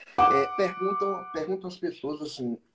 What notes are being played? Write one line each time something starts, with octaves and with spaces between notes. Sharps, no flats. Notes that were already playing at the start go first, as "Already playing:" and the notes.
F#5 D6